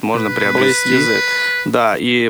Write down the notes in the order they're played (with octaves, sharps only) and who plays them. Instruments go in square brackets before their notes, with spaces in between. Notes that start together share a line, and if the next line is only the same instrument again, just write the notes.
[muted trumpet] B4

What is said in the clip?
можно приобрести. EZ. Да, и